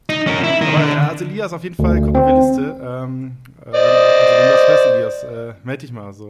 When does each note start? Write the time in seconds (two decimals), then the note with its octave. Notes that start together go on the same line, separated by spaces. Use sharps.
0.09 D#4
0.27 C#4 A#4
0.44 E4
0.61 D#4 A#4
0.77 D3
1.79 D2
2.15 C4
3.74 C5 D5 D#5